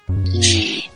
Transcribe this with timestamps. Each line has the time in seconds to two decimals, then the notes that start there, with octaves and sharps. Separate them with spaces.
0.09 F#2
0.16 G2
0.24 F#2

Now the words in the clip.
うん